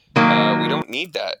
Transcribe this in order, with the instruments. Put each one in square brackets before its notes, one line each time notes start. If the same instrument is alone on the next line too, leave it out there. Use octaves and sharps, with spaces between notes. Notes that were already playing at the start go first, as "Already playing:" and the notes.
[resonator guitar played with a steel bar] D#3 F#3 A#3